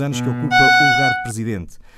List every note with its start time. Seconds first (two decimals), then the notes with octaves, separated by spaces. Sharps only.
0.11 B2
0.52 F#5